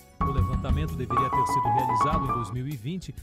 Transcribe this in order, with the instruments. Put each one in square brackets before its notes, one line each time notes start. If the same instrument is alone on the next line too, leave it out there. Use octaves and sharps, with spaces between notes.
[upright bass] E2 [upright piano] C#6
[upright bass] F#2
F#2
E2
[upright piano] D6
C#6
B5
B5
G#5
A5
B5
C#6
[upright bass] F#2 [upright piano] C#6
[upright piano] D6